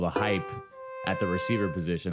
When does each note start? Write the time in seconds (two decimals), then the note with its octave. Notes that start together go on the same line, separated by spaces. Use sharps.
0.16 F4 G4 B4
0.74 C5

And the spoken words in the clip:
the hype at the receiver position